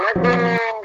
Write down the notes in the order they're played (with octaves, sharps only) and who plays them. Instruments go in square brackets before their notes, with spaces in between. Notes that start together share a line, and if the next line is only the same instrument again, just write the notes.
[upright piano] A#2 F#3 C4 [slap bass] F3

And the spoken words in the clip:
más bien